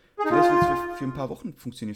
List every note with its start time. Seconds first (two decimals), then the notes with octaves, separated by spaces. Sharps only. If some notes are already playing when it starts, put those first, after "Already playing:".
0.19 G#4
0.25 D#4
0.31 F4